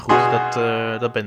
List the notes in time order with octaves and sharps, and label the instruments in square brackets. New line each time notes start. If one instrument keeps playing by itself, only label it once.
[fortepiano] B2 F#4 G#4 C6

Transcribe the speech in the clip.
goed, dat, eh, dat ben